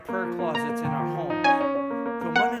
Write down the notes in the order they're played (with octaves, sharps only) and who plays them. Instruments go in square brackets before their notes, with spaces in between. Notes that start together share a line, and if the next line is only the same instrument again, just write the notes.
[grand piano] A#3
F3
A#3
[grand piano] A#3 [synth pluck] A#5
[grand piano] A#3
D#3
F3
F3
D#4
[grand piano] C#4 [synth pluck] G#5
[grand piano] C#4
C#4
A#3
A#3
A#3
[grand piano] A#3 [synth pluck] F#5